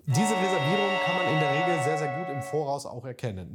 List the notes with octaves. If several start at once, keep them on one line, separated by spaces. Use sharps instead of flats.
D4 C#5 E5 F#5 A#5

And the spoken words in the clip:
Diese Reservierung kann man in der Regel sehr, sehr gut im Voraus auch erkennen.